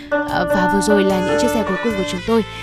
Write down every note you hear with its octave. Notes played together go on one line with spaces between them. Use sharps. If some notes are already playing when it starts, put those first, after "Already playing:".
D4
D4
D4
A4
D5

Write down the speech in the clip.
Ờ, và vừa rồi là những chia sẻ cuối cùng của chúng tôi